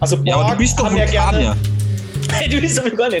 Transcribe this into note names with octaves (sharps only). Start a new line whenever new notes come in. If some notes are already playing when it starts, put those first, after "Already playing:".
C#3
B2
G3
F1
G#3
C2
G#2
C#3
D2
C#3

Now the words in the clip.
Also Borg Ja, aber du bist doch haben ja Du bist doch Vulkanier.